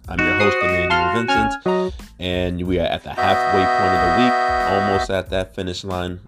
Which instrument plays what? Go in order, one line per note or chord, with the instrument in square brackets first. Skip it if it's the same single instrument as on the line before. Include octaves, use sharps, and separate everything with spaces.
[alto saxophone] D#4 [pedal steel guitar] F#4
[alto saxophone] C5 [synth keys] D#6 C7
[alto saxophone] D#5
[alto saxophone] F5 [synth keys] A5 C6 F6
[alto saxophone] C#4 [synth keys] G#5 F6 G#6
[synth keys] F#3 A#5 [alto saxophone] D#5
[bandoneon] B3 F#4 D#5 E5 G6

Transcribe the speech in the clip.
I'm your host, Emmanuel Vincent, and we are at the halfway point of the week, almost at that finish line,